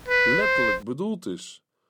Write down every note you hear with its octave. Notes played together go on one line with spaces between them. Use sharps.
B4
C5